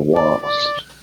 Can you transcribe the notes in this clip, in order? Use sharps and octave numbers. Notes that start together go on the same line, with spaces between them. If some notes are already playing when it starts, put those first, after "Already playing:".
D5
D5